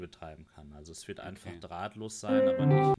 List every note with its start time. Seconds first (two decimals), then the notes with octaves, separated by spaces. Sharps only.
2.29 C4
2.59 D3
2.71 G4